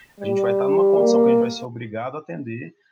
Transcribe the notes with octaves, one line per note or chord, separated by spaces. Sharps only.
G3
A#3